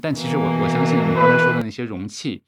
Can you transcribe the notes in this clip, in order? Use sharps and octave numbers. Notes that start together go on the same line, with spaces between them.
B2 E3 A#3
B4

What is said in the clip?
但其实我我相信你刚才说的那些容器，